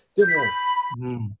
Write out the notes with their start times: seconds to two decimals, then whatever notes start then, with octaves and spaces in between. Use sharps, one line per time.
0.21 G6
0.28 B6
0.36 B5